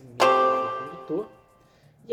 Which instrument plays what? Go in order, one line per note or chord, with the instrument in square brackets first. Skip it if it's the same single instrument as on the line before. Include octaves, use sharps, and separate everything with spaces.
[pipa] A3 C4 G4